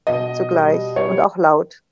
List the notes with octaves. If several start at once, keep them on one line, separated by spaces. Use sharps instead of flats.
B2 D#5
G3
G3 C#5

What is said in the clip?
zugleich und auch laut.